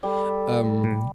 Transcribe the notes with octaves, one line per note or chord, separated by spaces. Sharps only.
G3 A4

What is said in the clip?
Ähm, mhm.